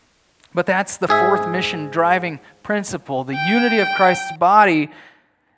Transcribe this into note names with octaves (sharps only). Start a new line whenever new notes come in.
G#2 G#4 E5
G5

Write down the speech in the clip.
But that's the fourth mission driving principle. The unity of Christ's body